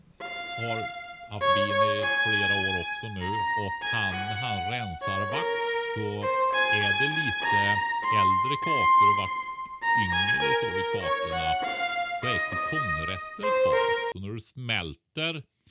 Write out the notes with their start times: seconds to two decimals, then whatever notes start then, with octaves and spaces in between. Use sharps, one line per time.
0.21 F5
1.41 C#5
1.71 C#5
2.01 G#5
3.21 A#5
3.82 G#5
4.12 F#5
5.02 C#5
5.32 A#4
6.22 C5
6.52 G#5
6.82 G#5
7.12 G#5
7.42 A#5
8.03 C6
8.62 C6
9.82 A#5
10.12 G#5
10.42 A#4
10.72 A#4
11.03 C#5
11.32 F#5
11.63 F5
12.22 D#5
12.52 D#5
13.43 C5
13.72 A#4